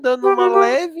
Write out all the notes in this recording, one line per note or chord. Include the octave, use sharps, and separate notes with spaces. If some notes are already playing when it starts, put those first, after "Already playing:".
G4
F#4
G4